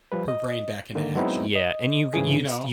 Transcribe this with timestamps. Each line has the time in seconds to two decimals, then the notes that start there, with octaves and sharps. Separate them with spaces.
0.12 F3 G3 B4
0.28 D#5
0.95 D3 D#3 A#3
1.15 F#3 G#3 B3 C4 D#4 E4
1.56 D#5
2.14 G#2 C#3 E3 G#4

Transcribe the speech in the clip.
her brain back into action. Yeah, and you you you, know?